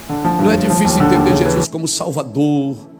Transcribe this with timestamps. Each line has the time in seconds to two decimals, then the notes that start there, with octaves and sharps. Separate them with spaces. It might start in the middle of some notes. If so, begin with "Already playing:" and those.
0.09 D3
0.24 F3
0.39 G2
0.55 G1
0.70 F3
0.85 D#2
1.00 D3
1.14 D#2
1.30 C#3
1.45 E3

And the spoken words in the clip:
não é difícil entender Jesus como Salvador,